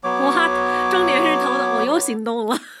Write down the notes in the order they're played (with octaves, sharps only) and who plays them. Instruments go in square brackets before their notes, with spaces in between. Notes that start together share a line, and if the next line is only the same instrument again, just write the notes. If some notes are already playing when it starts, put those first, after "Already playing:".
[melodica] F#3 B3 C#5 D6